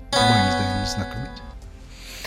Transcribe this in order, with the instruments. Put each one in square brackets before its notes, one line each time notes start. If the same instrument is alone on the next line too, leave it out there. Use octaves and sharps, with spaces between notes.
[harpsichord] B3 C#4